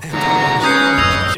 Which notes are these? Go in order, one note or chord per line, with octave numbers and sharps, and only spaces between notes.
G#2 D3 F#3 A#5
C#4 B4 D#6 G6 C7
F#2 A2 D#5 E6 F7